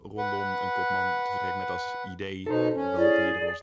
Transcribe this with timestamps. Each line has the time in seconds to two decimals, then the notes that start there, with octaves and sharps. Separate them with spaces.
0.18 B4 F#5
2.46 B2 D#4 A4 C5
2.74 C#4
2.96 E4 G#4 D5